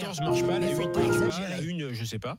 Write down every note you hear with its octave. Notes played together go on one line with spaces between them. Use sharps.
F5
C2 C3 F3 D#5
D#5
D#5
C5
A#1 G#2 F3 G#4
A#4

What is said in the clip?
14 marche pas, la Mais faut 8 marche pas, la 1, je sais pas.